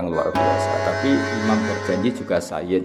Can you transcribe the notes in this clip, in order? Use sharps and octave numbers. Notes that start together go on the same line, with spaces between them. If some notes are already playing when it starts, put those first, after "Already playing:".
A3
G2 E3 F#3 G#3 A3 C#4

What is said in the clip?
yang luar biasa. Tapi Imam berjanji juga Sayyid